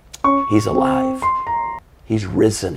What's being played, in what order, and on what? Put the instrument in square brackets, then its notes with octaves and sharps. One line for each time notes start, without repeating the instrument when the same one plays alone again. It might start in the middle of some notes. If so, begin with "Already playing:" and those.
[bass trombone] C#4 [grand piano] C#6
[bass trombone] C4
[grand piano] C6
A#5